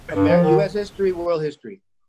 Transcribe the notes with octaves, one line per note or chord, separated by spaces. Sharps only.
G2
F3
D#3